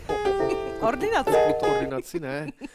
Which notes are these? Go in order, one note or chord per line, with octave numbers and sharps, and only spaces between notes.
G#4
G4
E4 A4 C5 E5
A4
G#4 A#4 D#5 F#5 A5
G#4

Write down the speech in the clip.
Ko, o, o, o, Ordinaci. Kokot ordinaci, ne.